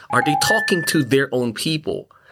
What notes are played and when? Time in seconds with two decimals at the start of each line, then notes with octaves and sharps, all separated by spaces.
0.10 G#5
0.22 G5
0.34 G#5
0.46 A6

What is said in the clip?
Are they talking to their own people